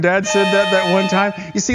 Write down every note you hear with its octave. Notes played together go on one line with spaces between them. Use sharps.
D#5 A5